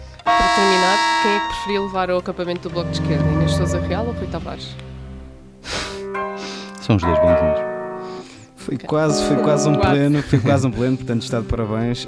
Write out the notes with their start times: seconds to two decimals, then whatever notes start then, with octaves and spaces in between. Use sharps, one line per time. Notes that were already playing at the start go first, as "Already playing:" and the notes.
0.27 E4 F5 A#5 C#6
2.68 F2 D#3 D5
5.74 G2
6.14 C5 F5 G5
7.02 D#3 F#3 E4 A#4
7.27 F#3 A#3 A4 D#5
9.09 G#3 D4 F#4 D#5